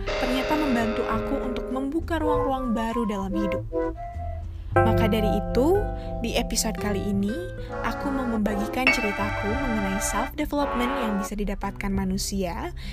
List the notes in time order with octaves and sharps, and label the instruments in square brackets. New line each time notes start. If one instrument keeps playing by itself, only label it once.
[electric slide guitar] G#4 C5 D5 D#5
[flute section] B4 E5 A5 C6
C#5 D6
B5 C6
E4 C5
E4 F#4 B4 E5
E5 F5
[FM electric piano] G1 F3 C5 E5 G5
[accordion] A3 B3 C#4
A#2 C#3 C4
[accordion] D4 E5 G5 [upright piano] C#7 E7
[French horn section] F#2 B2 [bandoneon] A3 C#4 F#4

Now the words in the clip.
ternyata membantu aku untuk membuka ruang-ruang baru dalam hidup. Maka dari itu, di episode kali ini, aku mau membagikan ceritaku mengenai self-development yang bisa didapatkan manusia